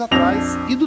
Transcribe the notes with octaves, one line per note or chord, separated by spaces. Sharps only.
A#1 F2 F3 D4 A#6 F7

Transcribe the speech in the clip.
atrás, e do